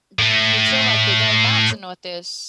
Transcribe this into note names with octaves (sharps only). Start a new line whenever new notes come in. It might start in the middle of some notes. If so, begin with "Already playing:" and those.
A2 A3